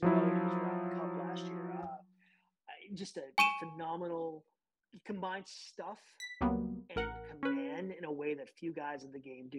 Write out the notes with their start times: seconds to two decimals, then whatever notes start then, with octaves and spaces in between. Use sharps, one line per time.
0.02 F3 F#3 E4
3.38 G#5 C#6 D#7 E7
6.20 B6
6.41 C#2 F#3 G3 A#3 B3
6.96 A1 A#4 F#5
7.43 C#4 B4